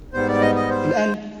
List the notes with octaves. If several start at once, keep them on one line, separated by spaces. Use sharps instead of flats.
G#2 G3 B3 C5
D5
D#5
D#5
C5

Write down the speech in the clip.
الآن